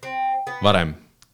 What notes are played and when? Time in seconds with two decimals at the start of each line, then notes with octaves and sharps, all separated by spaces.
0.03 C4
0.47 B3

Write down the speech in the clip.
varem.